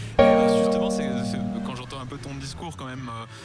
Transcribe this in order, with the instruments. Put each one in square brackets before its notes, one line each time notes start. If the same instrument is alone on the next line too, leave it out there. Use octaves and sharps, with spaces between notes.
[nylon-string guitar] G3 A#3 A#4 C#5 D#5 G5